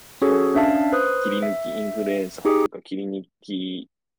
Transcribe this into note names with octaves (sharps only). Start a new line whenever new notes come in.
C#4 F#4 G#4 A4 C#5
C#4 D4 E5 F5 A5
B4 C5 D#6 F#6
E5
D#4 G4 G#4 D6 D#6